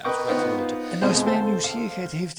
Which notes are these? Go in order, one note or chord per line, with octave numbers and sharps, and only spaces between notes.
A#4 B4 D#5 G5 C#6
B3 D#4 F4 C5
F2 B2 G#3 C5
A4 C5
F5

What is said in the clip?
uitspraak van Rutte. En nou is mijn nieuwsgierigheid, heeft,